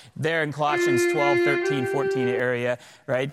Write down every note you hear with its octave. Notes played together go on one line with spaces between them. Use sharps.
F4
F4
G4